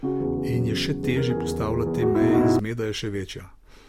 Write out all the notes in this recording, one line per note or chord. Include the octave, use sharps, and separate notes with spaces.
C#3 F#4
E2
E2
F#3
C#3
E2
E2 G#4
E2 A#4
G#4
E2
E2
E2
E2
G#3 F#4
E4
B2
D#4
F#4
B2 E4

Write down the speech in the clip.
in je še težje postavljati te meje in zmeda je še večja.